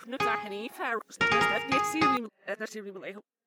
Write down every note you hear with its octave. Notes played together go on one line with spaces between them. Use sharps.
G#4
A#4
G#4
A#4
G#4
G#4